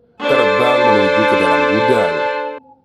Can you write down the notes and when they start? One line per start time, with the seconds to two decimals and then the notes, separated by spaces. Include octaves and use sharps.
0.21 D4 A4 C5 A5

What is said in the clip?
Terbang menuju ke dalam gudang.